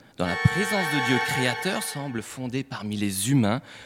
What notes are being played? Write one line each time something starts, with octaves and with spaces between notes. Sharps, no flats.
A4 A#4 F#5 G5 A5 C#6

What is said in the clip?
dans la présence de Dieu créateur semble fondé parmi les humains,